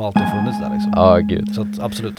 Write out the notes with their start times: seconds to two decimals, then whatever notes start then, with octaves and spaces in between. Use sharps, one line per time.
0.16 G#3 G#5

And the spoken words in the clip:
alltid funnits där liksom. Ja, gud. Så att absolut,